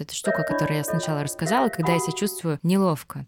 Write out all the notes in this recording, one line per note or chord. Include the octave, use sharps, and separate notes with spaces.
A#4 B4 C#5 D#5 E5
D4 E4 C#5 D5 B5 C#6
F4 A4 C#5 D#5
G5
G4 A4 A#4 C5 E5 F5
F#4 G4 F#5 G#5 B5 D#6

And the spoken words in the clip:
эту штуку, которую я сначала рассказала, когда я себя чувствую неловко.